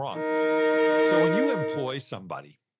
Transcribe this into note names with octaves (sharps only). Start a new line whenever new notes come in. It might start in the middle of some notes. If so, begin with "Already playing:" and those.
D#4 A#4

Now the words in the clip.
wrong. So when you employ somebody